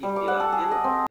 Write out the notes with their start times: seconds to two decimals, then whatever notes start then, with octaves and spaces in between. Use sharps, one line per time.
0.03 G3
0.16 D6
0.28 F#5
0.40 A4
0.52 G#4
0.72 D#5
0.84 C4